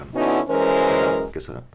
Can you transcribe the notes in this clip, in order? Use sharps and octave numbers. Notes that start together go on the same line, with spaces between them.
D3 B3 C#4 D#4 E4 F#4
F#2 E3 G#3 C#4 A#4 C5